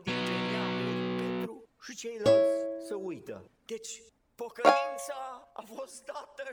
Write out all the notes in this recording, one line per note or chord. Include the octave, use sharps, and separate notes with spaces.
F#3 B3
E4 C#5
C#5 F5 G5 G#5